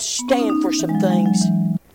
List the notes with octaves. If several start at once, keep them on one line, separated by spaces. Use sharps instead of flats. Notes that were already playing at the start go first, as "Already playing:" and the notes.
B3
C#4
D#4
D#4
E3
G#3
F#3
G#3
F#3
E3